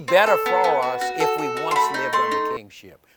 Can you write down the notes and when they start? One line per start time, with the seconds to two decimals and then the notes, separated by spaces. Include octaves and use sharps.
0.08 C4
0.26 A4
0.46 B3
0.64 B3
0.83 F#4
1.01 F#4
1.20 A4
1.38 A4
1.57 F#4
1.71 C6
1.76 A3 B5
1.94 D#4
2.13 A3 C6
2.31 D#4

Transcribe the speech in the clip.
better for us if we once lived under kingship.